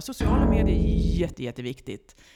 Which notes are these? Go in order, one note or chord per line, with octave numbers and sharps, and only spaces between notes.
F1 C#2